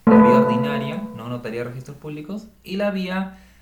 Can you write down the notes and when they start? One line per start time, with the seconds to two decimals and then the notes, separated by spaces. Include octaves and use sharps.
0.07 A3 B4